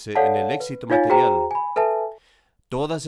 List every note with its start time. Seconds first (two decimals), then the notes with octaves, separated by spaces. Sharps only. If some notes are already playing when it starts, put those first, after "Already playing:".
0.15 A4 C#5 D5 F5 F#5 A5
0.60 B4
0.90 D#4 F4 C#5 F5 G#5 A6
1.10 F#4 G#4 C5 G5 A#5
1.51 G#5 B5
1.76 A4 B4 E5 G#5 A5